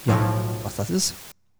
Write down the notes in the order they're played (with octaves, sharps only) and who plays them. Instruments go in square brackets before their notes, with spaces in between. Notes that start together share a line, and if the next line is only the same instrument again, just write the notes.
[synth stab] B1 A2 F3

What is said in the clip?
Ja, was das ist,